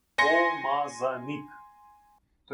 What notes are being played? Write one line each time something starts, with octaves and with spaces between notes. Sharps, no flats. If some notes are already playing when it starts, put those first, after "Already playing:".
G#5 C6 A#6 C#7